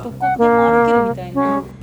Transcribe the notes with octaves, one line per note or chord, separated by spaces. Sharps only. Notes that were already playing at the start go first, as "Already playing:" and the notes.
F#5
A#3
C#4